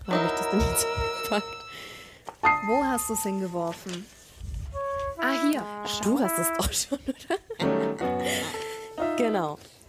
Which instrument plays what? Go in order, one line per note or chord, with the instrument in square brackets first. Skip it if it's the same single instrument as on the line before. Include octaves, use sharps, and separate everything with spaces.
[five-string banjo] F#3 D#4 E4 [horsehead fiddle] A#4 [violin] E6
[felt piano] A5 D#6 C7
[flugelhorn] C#5
E4
G#3
E4
[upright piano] D#3 F#3 G3 A3 C#4
F#2 B3 F#4
A4
D#4 F4 E5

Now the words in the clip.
Wo habe ich das denn jetzt hingepackt? Wo hast du es hingeworfen? Ah, hier. Ach, du hast es doch schon, oder? genau.